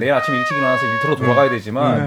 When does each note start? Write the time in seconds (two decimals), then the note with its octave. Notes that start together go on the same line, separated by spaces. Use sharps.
0.16 D#5
0.51 C#5
1.22 C#5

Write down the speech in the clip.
내일 아침 일찍 일어나서 일터로 돌아가야 되지만 음.